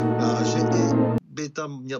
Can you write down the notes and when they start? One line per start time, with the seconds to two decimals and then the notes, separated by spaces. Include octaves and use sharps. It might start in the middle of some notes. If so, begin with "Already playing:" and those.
Already playing: A#2 A3 D#4 F#4
0.70 C#4 F4
0.91 C4 D#4